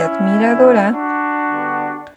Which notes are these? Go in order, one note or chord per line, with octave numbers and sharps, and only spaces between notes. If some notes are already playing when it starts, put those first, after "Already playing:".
Already playing: C#4 E4
D3 G3 B3
D4 F#4
D3 G3 B3